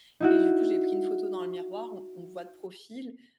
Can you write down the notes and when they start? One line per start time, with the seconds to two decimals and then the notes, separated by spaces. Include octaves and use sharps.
0.20 D#4 E4 F#4